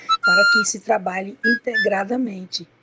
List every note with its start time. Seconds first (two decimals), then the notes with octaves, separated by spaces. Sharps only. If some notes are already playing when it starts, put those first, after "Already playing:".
0.09 E6
0.24 F6
1.44 G#6
1.74 A6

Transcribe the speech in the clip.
para que se trabalhe integradamente.